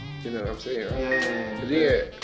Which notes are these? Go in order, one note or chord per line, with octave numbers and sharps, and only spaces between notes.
C4
E4 A#6
F5 A5
A#4
B2 G#4 G5